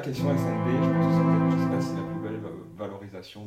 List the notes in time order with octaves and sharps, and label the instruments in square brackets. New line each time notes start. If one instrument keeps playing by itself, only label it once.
[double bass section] A2 E3 C4